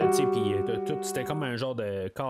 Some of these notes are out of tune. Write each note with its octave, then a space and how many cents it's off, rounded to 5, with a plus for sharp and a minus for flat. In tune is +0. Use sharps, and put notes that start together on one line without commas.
G3 +0 F#4 +0